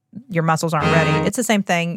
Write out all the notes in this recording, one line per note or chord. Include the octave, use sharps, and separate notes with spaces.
F2 D#3 G#3 D#4 A#4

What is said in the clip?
your muscles aren't ready. It's the same thing.